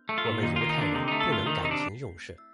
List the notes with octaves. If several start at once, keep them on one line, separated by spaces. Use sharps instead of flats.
A3
F4
A#2
D#2 D#4
A#3 F4
D#4
D3 D4
C3 D#4
A3 D#4
A4
D2 F4
D#3 D#4
C3 D#4
D4